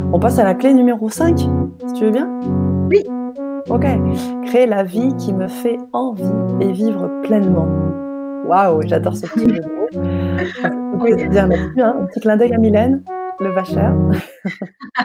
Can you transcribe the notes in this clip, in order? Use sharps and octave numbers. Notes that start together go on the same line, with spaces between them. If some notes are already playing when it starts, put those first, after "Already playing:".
Already playing: F2 C#3 F#3
B3
F2 C#3 F3 B3
B3
F#2 C#3 F#3
B3
C#4
F2 C#3 F#3 B3
A#2 F3 B3
A#2 F#3 C#4
B3
C#4
F2 D#3 F#3
G#2 F3
D#4
D#4
F#2 F3 C#4
B3
D#2 D#3 F#3
C#4
F#2 F3
F#4
C#5
F2 D#3 F#3 D#4